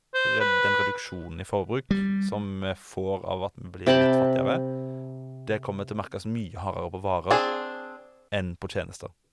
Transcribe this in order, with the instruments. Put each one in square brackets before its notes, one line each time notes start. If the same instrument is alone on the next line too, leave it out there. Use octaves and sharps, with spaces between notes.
[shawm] C5
B4
[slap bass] G3
[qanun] C3 G5 A5 B5
[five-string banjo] C4 D4 G#4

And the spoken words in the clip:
den reduksjonen i forbruk som vi får av at vi blir litt fattigere, det kommer til å merkes mye hardere på varer enn på tjenester.